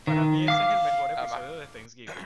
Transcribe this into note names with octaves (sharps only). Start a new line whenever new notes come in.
D#3
F5 D6